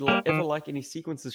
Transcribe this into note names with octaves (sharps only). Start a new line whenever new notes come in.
G3 A#3
D#3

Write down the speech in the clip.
li- ever like any sequences